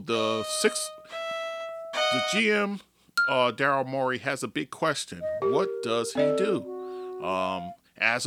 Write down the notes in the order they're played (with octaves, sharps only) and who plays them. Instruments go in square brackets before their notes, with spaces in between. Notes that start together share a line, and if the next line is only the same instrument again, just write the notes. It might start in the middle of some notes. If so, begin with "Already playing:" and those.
[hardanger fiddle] D#5
E5
D#5 F#5
[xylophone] F6
[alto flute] D#5
[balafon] G4 [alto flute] A#4
[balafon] C4 D5 D#5 [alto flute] A4
[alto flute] F#4
F5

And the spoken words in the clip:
the six, the GM, uh, Daryl Morey has a big question. What does he do? Um, as